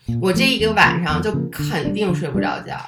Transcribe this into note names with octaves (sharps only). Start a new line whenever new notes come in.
A#2
F3 A3 C4
E2
C#3 F3 A#3
E2
C#3 F3 A#3
D3
G3 A#3 D4
D3
G3 A#3 D4